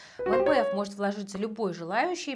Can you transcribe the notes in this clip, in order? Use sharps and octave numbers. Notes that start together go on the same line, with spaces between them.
B4
F#4
C5
G4
C#5